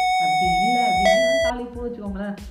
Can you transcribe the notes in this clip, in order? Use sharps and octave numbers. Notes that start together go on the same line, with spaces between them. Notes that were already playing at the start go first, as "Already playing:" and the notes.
Already playing: F#5
E5